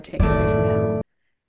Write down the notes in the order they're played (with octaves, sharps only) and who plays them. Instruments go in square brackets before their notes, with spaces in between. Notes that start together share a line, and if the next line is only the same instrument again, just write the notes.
[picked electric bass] F#2 A2 D#3 [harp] A3 D5 [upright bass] E4